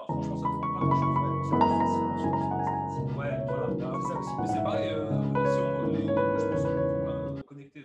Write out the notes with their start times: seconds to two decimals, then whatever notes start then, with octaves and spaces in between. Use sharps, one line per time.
0.09 E2 C#3 G#3 A#5
0.45 B5
0.63 C#6
0.81 F#1 F#2 C#3 E3 A#3 C#6
0.91 B5
1.02 C#6
1.16 B5
1.52 F#1 F#2 E3 G#3 B3 B5
1.61 A#5
1.70 G#5
1.80 A#5
2.23 F#2 C#3 G#3 C#4 E4 G#5
2.33 A#5
2.41 G#5
2.51 F#5
2.59 G#5
2.67 A#5
2.73 G#5
2.96 C#2 B2 A#3
3.30 E5
3.39 C#5
3.48 B4
3.58 A#4
3.66 D#2 C#3 F#3 A#3 E4
3.94 C#6
4.05 B5
4.16 A#5
4.27 G#5
4.38 A#1 G#2 E3 F#5
4.49 F#5
4.57 E5
4.65 D#5
4.73 C#5
5.10 C#2 C#3 G#3
5.35 B4
5.45 C#5
5.81 G#1 G#2 E3 A#3 C#4
6.08 C#5
6.17 B4
6.35 A#4
6.52 E1 E2 C#3 C#5
6.65 B4
6.77 C#5
7.26 C#3